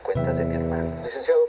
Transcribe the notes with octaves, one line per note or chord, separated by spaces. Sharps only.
E2 C3 F#3 B4 E5 G5